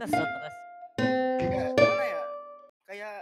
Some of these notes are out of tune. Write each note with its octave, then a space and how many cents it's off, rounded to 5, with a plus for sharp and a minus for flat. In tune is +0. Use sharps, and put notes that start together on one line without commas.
F5 +10
C4 -30
D5 -10